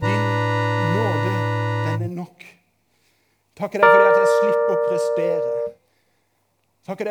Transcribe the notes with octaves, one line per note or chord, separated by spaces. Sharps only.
A2 D4 B4 A#5
A#4 D5